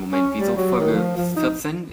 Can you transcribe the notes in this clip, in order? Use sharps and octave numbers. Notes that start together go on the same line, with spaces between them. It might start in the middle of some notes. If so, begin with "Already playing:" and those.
C#4
G3
F#3
D#3
F3
F3
D#4